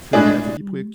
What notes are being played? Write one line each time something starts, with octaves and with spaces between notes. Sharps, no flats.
A2 G#3 D4 G#4